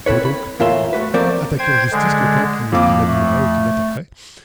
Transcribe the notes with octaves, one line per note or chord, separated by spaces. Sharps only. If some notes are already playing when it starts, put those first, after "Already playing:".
C4 E4 A4 B4 C#5
B5
E2 A2 F4 A#4 E5 C6
A3 F#4 B4
F3 A3 C4 A#4 D5
C5 G5 G#6
D3 G#3
F2 A#3 D6
A3